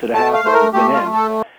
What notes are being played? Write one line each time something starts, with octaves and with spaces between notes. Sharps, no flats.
A3 A5
F5
A3 C5
A#4
A3 G4
F4
A3
A4